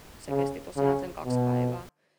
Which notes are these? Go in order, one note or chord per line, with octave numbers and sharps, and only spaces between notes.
C#3
C#3
B2